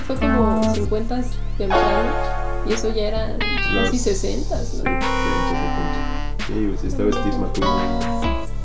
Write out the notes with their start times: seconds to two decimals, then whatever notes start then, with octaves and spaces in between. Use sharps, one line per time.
0.21 A3
1.70 F4 A4 C#5 D#5 F#5 G#5
3.42 G#4
3.58 G4
4.86 C4
5.03 A#4 B4 C#6
5.53 D3
7.12 G4 C5
7.62 A#3 C#4 F#4 D#5 B5
8.22 G#3 E4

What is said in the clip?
fue como 50 temprano. Y eso ya eran casi Los 60, ¿no? 60, 70. Sí, pues estaba Steve McQueen.